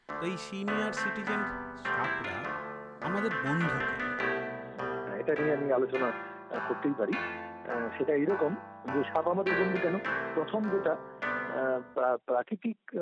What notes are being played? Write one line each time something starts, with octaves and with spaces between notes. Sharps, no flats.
D2 D3 A3
D2 D3 A3 B3
A3 C4
E2 C3 G3 B3
E2 C3 G3 A3 C4
C4 E4
D4 F4
D2 D3 F3 A3
D2 D3 F3 A3 B3
B3
A3 C4
A3 C4
C2 B2 A3 B3 D4
A3 C4
B3 D4
C2 B2 A3 E4 G4
C2 B2 G3
C2 B2 G3 E4 G4
A2 E3 G3 D4 F4
A2 E3 G3
F2 E3 A3 F4 A4
F2 E3 A3
G2 E3 A3
G2 E3 A3
C2 C3 E3 A3 E4 G4
D4 F4
C2 C3 E3 A3 C4 E4
D2 C3 G3
D2 C3 G3 B3 D4